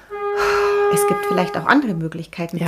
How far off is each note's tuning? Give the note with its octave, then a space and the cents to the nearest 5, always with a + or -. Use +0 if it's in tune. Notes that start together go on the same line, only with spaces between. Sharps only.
G#4 -30